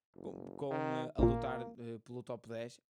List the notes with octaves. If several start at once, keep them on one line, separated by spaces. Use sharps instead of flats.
F#1
D#3
A1 A#2 A#3